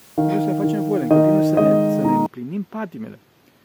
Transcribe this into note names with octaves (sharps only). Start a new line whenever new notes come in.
D#3 F5
D#3
D#3 D#5
G#3 D#5
D#4 A#5